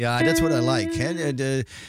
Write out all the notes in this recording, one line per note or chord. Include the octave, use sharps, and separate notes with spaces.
E4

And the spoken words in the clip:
Yeah, that's what I like. The, the-